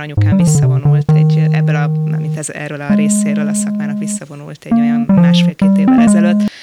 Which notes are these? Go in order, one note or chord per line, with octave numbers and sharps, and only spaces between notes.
G#2
G3
F3
D#3
D3
C3
D3
D#3
G#3
A#3
G3
F3
G3
C4
A#3
G#3